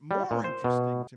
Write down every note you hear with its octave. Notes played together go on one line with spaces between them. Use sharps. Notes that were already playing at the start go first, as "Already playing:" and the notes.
G3
A#2
C5
B2